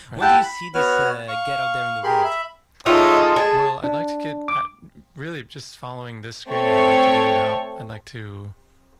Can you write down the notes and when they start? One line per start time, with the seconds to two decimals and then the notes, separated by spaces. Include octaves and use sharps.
0.21 E4 G4 F#5 G5 A5
0.43 B5
0.75 B3 F#4 B4 C#5 F#5 F6
1.28 F5 C#6
2.03 G4 G#4 A#4 B5 C6
2.24 E5 B5
2.86 G#3 D#4 F4 A4 C#5 D#5 E5 D#6
3.36 G#4 A5
3.84 D4
4.48 D6
6.49 A3 C4 A4 C#5 C#6